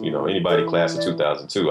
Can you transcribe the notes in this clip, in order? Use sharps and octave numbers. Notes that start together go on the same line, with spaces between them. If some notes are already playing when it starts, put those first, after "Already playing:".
Already playing: A2
E3 A4
D5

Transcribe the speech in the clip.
you know, anybody class of 2002,